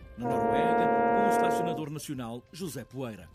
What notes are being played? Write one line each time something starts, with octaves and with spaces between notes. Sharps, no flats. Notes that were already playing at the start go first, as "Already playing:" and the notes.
D2 A2 C#3 A#3